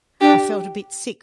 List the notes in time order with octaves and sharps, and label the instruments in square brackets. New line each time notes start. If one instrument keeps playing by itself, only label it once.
[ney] D4 [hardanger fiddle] G4